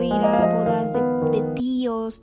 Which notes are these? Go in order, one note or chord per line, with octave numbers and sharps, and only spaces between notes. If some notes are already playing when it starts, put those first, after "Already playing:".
Already playing: F3 C5
G#3
D#5
F5
F3 D#5
D#3 F5
B3
D#3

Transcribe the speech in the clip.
ir a bodas de, de tíos,